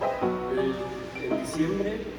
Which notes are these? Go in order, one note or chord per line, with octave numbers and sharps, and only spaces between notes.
G#4 B4 C5 D#5 E5 G5
B1 F#3 B3 F#4 F#5
F#3 G#4 D5
D7
G#3 D#4 E4
E3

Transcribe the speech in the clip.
el- en diciembre